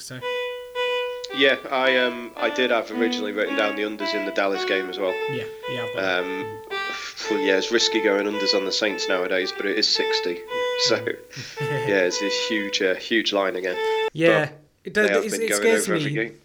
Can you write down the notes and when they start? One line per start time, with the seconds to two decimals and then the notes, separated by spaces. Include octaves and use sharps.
0.22 B4
0.76 B4
1.30 G4
1.84 E4
2.38 D4
2.93 B3
3.47 C#4
4.00 E4
4.55 F#4
5.08 A4
5.63 B4
6.17 A4
6.71 G4
7.25 A4
7.79 A4
8.33 B4
8.88 A4
9.42 G4
9.96 A4
10.49 B4
11.57 A4
12.11 B4
13.74 A4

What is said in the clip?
So Yeah, I um I did have originally written down the unders in the Dallas game as well. yeah, yeah, I've got. that. Well, yeah, it's risky going unders on the Saints nowadays, but it is 60. So, yeah, it's this huge, uh, huge line again. Yeah, But it, does, it, it scares me.